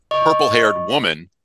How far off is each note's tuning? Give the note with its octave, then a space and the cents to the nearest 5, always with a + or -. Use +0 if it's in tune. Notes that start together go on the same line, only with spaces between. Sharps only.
D#5 -5 C#6 -10